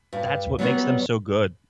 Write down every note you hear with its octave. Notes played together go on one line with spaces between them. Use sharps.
G2
F#3 G3 B3 A#4 C#5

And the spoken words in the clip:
that's what makes them so good.